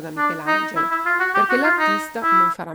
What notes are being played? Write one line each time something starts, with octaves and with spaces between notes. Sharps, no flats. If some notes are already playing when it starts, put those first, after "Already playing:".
D4
D#4
E4
E4
F4
F#4
G4
F#4
F4
D#4
E4